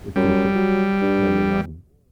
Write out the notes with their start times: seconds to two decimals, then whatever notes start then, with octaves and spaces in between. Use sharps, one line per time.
0.16 F#2 G3
0.55 F#3
1.01 G2